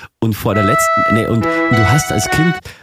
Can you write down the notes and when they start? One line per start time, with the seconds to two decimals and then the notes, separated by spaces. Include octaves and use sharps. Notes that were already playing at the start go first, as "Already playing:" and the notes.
0.54 E5
1.41 E3 E5
1.72 F#5
2.27 F#4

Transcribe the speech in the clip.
Und vor der letzten, nee, und, und du hast als Kind,